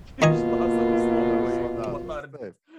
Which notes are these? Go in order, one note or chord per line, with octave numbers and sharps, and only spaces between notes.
B2 D#3 A#3 F4 D#5 G#5